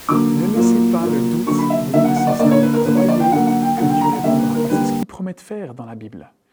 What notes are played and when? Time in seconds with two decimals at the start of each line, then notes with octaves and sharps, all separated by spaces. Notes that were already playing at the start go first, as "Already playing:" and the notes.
0.09 D3 F#3 A#3 D6
0.55 A#2 F#3 A#3
1.01 A#2 F#3 A#3
1.46 D3 F#3 A#3 C#6
1.59 B5
1.70 E5
1.93 D3 F#3 A#3 E5
2.04 F#5
2.16 F#5
2.27 D5
2.39 A#3 D5
2.43 D3
2.51 C#5
2.62 B4
2.74 A#4
2.85 D3 A#3 B4
2.97 C#5
3.08 D5
3.20 G5
3.31 D3 F#3 A#3 F#5
3.47 F#5
3.62 G5
3.77 D3 F#3 A#3 F#5
3.89 G5
4.01 A#5
4.13 F#5
4.23 D3 G3 A#3 E5
4.39 B4
4.55 A#4
4.70 D3 G3 A#3 B4